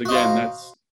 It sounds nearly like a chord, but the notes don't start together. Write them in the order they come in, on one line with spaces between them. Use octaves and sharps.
F#4 D#5 C5 F5 A#5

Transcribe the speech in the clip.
Again, that's